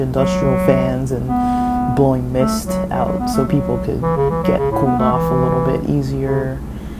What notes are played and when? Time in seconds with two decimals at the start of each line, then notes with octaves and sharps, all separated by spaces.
0.17 F#3
1.27 B3
2.37 A3
2.65 F#3
2.93 F#3
3.06 F#3
3.20 B3
3.33 A3
3.47 F#3
4.02 E3
4.16 C#3
4.30 E3
4.43 F#3
4.58 C#3
4.71 A2
4.85 B3
4.99 A3
5.12 E3
6.23 C#3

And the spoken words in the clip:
industrial fans and blowing mist out so people could get cooled off a little bit easier.